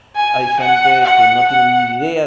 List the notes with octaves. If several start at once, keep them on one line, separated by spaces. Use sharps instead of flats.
G#5
F#5
F#5
F#5